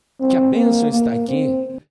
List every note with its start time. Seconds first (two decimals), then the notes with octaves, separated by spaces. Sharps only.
0.20 C4
0.55 A#3
0.92 A#3
1.28 C4